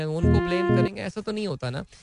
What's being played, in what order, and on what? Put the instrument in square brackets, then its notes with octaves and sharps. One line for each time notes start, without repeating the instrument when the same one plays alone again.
[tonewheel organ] E2 B2 G#3 [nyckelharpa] F4
[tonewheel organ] B2 G#3